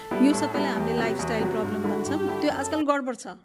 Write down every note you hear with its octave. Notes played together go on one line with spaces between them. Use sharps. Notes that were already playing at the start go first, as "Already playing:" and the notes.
Already playing: A4
G3 B3 E4
A2
G3 B3 E4
E2 G4
C3 F#3 B3
E2 F#4
C3 F#3 B3
G2
D3 A3 E4
G2 G4
D3 A3 E4
F#2 A4